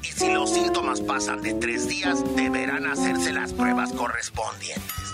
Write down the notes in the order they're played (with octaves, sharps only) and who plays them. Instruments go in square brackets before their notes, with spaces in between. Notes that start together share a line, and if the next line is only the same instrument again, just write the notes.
[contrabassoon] A2 [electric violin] F#4
[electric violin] F4
[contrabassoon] G#2
[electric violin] D#4
[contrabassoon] A2
A#2
[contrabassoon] B2 [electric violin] D4
[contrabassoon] C3 [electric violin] C#4
[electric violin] C4
[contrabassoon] C#3
[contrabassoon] F#3 [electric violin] C4
[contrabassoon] F3
F#3
[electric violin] B3
[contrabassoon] C3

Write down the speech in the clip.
y si los síntomas pasan de tres días, deberán hacerse las pruebas correspondientes.